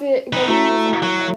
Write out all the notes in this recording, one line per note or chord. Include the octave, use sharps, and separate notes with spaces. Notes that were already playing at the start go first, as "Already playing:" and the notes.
D#4 B4
A3 E4 F#4 A#5
F#3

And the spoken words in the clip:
wir überlegen uns auch äh,